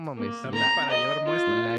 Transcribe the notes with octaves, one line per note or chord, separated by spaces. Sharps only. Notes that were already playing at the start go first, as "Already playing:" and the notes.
A#3
A#5
D#5
F4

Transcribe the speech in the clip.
mames. La, para llevar muestra. la